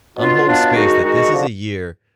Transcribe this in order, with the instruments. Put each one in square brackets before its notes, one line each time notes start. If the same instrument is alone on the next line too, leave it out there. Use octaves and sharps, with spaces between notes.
[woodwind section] B2 F#3 B3 D4 F4
B2 F#3 B3 D4 F4
D#3 G#3 D#4 F#4
D#3 G#3 D#4 F#4
D3 F3